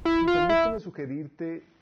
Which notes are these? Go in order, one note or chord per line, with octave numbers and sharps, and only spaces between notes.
E4
F4
E4